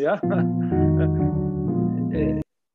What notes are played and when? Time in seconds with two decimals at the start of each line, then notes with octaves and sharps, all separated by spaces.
0.23 A#2 F3 B3 F4
0.70 F2 D#3 G#3 D#4 F#4
1.18 D#2 D3 F#3 D4 F#4
1.66 A#2 F3 G#3 B3 F4
2.14 D2 D3 G#3 D#4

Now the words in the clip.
Ja? Äh,